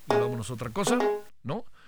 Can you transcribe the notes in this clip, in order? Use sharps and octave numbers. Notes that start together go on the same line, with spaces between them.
G#3
B3
G#3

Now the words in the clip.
y vámonos a otra cosa, ¿no?